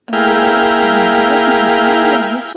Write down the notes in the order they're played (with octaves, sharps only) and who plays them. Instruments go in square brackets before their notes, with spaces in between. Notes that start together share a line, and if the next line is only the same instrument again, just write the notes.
[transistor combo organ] A#3 E4 G#4 F5 G5